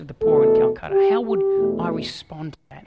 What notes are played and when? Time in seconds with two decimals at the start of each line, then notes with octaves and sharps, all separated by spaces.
0.22 E2 B2 A3 A4
0.89 G4
1.23 G4
1.56 E2 B2 A3